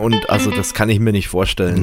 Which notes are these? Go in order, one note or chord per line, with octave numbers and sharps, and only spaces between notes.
A4
B3
C4
B3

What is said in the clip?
Und also das kann ich mir nicht vorstellen.